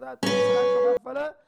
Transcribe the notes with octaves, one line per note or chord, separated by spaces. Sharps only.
C#4 B4